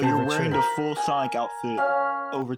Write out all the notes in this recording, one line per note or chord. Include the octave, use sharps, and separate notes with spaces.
C5 A5
A#4 B5
G#5
C#4 F5